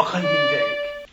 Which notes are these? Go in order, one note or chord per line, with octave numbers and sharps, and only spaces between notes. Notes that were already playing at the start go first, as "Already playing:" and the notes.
D5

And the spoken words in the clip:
أقل من ذلك.